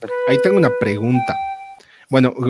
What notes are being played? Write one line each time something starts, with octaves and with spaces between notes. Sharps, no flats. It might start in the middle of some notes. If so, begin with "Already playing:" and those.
B4
G5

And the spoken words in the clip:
Ahí tengo una pregunta. Bueno,